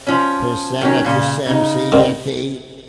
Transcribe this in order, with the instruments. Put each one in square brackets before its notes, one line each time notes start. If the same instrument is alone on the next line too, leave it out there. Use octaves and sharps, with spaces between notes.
[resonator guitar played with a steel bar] F3 C#4
D#3 F#3 C#4
A#2 C#3
C#3 D#4
[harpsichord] D3 D#3 C4